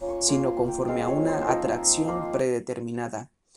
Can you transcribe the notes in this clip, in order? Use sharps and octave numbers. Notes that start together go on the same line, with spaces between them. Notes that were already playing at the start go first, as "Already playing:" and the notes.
Already playing: A#3 C#4 F4 A#5
C#6
A#3 F4 C6
G5
G#3 C4 F4 F5
C#5
C5
C5
F3 C4 D#4 A#4
A#3 F4